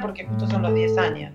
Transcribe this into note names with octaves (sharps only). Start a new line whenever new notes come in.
A2
A4